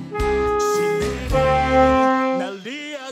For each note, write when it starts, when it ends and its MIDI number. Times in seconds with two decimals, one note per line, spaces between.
0.13 1.15 68
1.33 2.44 60